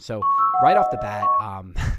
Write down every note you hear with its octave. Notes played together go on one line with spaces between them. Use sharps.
C#6
E6
F#5
D#5
D#5
C#6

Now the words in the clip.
So right off the bat, um,